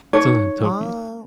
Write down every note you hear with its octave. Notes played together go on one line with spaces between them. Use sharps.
D#4 C#5 A5